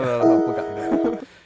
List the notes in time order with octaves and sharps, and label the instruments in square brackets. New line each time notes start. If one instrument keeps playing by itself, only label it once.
[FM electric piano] E4 G#4 A#4 D#5 E5 F#5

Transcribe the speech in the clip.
呃，不敢不敢。